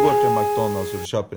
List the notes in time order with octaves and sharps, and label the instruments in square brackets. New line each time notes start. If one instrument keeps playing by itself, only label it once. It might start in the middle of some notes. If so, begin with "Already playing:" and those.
Already playing: [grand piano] G#4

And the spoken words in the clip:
går till McDonalds och du köper